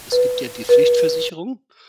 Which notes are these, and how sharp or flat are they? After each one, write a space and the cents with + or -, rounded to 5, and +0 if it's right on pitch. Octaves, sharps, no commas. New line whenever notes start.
B4 +10
B4 -30